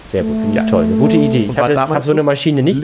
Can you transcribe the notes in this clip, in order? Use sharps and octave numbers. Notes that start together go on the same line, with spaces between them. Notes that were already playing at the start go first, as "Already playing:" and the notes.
A3